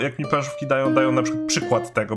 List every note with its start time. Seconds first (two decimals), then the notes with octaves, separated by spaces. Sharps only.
0.24 D5
0.85 D#4
1.62 F4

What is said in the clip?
jak mi planszówki dają, dają na przykład przykład tego,